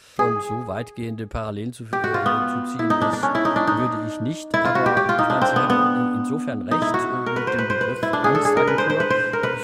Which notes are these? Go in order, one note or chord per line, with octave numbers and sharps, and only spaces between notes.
G#4
G4
F#4
F4
B3
E4
D#4
D4
D4
C#4
E4
D#4
D4
D#4
E4
F4
F#4
G4
G4
F4
D#4
D4
C4
B3
B3
D#4
E4
F#4
A#4
B4
C5
B4
C5
B4
E4
D4
G#4
A4
G#4
A#4
B4
C5
C5
B4
C5
A#4
B4